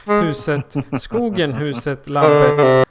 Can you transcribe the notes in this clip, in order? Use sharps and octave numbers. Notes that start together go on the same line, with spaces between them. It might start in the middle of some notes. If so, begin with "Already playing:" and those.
G#3
D#3
D3
D3
C3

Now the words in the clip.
Huset, skogen, huset, labbet.